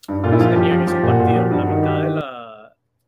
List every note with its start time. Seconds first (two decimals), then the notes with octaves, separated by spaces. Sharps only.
0.08 G2
0.24 A#2 F4
0.32 E4
0.40 F3 F4
0.56 F3 G4
0.71 F3
0.87 F3 G4
1.03 A#2
1.08 F#4
1.20 A#2
1.30 G4
1.35 F3
1.51 G2 F#4
1.67 D#3
1.83 D#3 G4